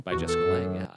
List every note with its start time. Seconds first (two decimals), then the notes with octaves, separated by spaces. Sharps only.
0.11 E2 F#4
0.28 A4
0.45 F#2